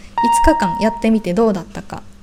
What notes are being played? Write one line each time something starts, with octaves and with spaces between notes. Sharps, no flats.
A#5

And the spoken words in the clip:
5日間やってみてどうだったか。